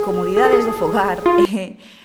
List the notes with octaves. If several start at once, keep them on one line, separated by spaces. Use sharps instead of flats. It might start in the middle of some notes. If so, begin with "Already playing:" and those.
Already playing: G#4
G#4
A4
G#4
F4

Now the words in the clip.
comodidades do fogar, eh,